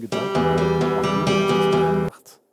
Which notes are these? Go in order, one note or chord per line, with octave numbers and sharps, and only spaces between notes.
G3
E2
G3
E2
G3
G3
E2
E2